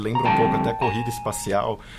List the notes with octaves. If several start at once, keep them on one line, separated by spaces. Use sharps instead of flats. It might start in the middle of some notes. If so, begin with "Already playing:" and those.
A#5
F2 D3 G3 A#3 G5 A5
G#5 A#5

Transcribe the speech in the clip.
Lembra um pouco até corrida espacial,